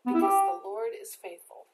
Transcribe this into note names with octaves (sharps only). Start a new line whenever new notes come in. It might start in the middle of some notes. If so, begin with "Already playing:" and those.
B3
E4
G4